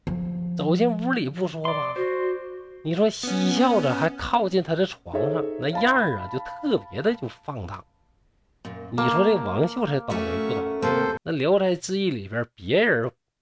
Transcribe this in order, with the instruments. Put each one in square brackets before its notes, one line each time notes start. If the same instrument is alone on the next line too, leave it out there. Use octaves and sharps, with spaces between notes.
[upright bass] F3
[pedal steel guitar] D5 C6
[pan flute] F#4 [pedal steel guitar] C5
[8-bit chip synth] B3 C#4
[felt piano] D#4 G#4 A4 C5 C#5 E5
F5 A5 B5
[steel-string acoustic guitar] F#2 A#2
[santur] A#3 [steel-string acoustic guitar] A5
[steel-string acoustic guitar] A3 C#4 F#4 [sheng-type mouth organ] E5 C#6
[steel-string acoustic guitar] D#2 C3 A#3 [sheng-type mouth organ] A4 C5